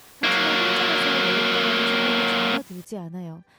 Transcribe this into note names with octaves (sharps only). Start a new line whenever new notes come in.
F#3 A#3